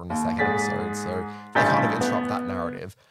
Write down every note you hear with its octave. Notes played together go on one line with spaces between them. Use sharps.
D#2
G#2 G#4 A6 B6
A1 G2 G#5 G6 A6 B6
B3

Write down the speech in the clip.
in the second episode. So they kind of interrupt that narrative.